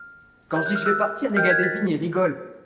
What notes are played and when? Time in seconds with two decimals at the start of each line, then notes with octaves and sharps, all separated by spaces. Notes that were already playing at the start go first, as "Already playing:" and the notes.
Already playing: F6
0.56 G4 A#4 C#5 E5 G6
0.66 F#6
0.76 F6
0.86 E6 F#6
1.37 A#4 D#5 G5 F6 G6
1.50 F#6 G#6
1.63 A6 B6